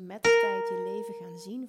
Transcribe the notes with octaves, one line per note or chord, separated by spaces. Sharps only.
A#4